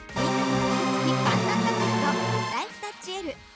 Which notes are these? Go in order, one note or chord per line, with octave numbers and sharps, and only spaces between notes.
C3 G3 C4 A#5 D6
C6 D#6
A#2 F#3 A3 A#5 D6
A5 C6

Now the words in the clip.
みんなのアプリ付き簡単タブレット。ライフタッチ L